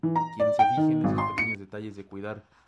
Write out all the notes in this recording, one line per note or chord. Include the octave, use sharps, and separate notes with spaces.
E3
A#5
D5
G5
D#3
G#1
C6
C#7